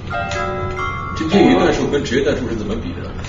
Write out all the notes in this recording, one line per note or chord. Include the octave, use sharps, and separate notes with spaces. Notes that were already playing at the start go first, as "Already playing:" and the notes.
D5 F5 G5 D#6 F6
F#4 E6
C#6 D6 E6 F6 C7
A4 C#5 D#5 F5 F#5 G#5
F4 A4 A#4 C#5 B5